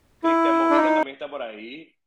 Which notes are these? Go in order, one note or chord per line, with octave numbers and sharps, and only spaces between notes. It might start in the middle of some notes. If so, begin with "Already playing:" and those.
E4
D4
D#4